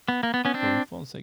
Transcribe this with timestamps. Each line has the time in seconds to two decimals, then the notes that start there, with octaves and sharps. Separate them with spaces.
0.08 B3
0.23 A#3
0.34 B3
0.45 B3 C#4
0.54 C4 D4